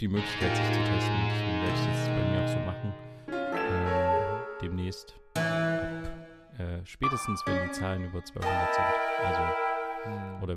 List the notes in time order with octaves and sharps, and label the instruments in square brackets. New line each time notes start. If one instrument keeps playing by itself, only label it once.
[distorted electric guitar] G#3 D#4
[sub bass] A2 [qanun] F4 G4 A#4
[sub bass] B2 [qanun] D#3 E5
[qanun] D#3
[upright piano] C#4 F4
[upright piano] A1 B6 E7 [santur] A4 G#5
[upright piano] A#4 C#5 [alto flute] A5
[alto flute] G#4
[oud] E3
[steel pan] D6
[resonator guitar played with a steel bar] C#4
[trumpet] E4 [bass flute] A#4 [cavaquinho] D#5 A5 [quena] G5